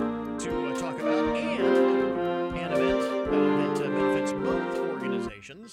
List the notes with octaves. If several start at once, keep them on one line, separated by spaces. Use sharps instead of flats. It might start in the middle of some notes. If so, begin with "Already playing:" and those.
Already playing: A#3 D4 G#4
C4 F4 A#4
D#3 A#3 D#4 A#4 D5
G3 C4 F4 G#4 C5
F3 C4 F4
C4 G4 A#4 D5
D3 G3 D4 F4 G#4
G3 D4 G4 C5
F3 C4 G4 A#4
G3 A#3 F4